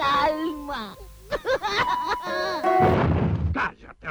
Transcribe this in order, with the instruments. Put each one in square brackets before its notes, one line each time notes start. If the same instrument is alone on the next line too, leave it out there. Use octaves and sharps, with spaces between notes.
[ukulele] C5
B5
C#5 D#5
[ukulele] F4 E5 [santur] F#4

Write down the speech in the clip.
alma. Cállate,